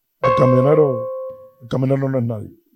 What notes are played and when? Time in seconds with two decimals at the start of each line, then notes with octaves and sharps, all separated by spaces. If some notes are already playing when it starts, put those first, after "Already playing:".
0.24 C5 C#6